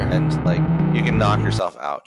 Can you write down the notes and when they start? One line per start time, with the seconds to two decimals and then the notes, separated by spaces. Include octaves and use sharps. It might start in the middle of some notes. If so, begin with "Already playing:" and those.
Already playing: C#2 B2
0.13 D#3
0.45 E3
0.57 D#3
0.68 E3
0.79 D#3 F#3
1.13 A1 A2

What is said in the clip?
and like you can knock yourself out.